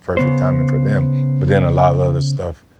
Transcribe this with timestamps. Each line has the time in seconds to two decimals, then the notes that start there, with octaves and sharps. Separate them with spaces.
0.17 C#3 B3 C5